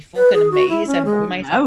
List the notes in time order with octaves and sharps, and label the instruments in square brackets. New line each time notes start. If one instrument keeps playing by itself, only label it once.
[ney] B4
G#4
F#4
E4
C#4
G#3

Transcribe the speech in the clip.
fucking amazing, but we might Oh,